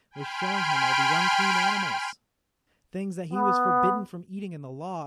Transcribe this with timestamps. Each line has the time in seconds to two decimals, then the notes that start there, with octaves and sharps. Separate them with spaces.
0.11 G5 G#5 B5 C6 F6 D7
3.33 B3